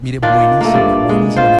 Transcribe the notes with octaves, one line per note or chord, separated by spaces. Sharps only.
D#3 D4 F4 D5
A3 A#3
G2 D5
G#3
F4 C5